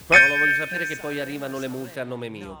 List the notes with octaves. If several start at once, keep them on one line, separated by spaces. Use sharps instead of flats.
G6 A6 C#7 D#7